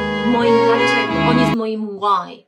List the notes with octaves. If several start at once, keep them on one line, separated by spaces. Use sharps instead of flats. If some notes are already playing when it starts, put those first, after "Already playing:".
Already playing: D#2 D#3 G#3 G#4 B4
B2 A#3 C#4 A#4 C#5
G#4 B4
D#2 D#3 G#3 C#4 E4 G#4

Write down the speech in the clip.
moim dlaczego. On jest moim why.